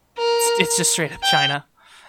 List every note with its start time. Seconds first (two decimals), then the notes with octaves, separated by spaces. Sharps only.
0.18 A#4
1.23 G5